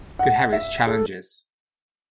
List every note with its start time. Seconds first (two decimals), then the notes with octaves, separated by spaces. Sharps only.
0.19 F#5
0.53 E5
0.87 A4